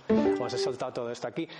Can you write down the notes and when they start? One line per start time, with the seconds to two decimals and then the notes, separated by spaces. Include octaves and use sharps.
0.10 A3
0.17 D4
0.25 G4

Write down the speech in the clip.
os he soltado todo esto aquí.